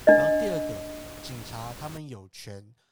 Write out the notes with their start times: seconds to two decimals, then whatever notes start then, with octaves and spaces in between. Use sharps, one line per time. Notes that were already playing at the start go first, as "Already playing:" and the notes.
0.07 D4 D#5